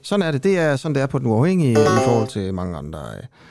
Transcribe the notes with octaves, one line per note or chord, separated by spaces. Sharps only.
D3
F#3
C3